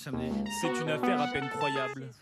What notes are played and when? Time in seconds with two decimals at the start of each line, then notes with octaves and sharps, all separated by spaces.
0.13 D#2
0.31 C#2
0.46 A#5
0.65 F#4
0.86 B2
1.03 B3
1.22 F#5
1.42 A4
1.61 A5
1.76 G#4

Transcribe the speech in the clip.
samedi. C'est une affaire à peine croyable.